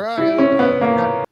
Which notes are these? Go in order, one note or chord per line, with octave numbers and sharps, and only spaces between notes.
E4
C#4
B3
A#3